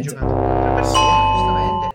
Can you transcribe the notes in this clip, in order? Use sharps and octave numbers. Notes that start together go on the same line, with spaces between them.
G1 C2
A5 C6 F#7
F#3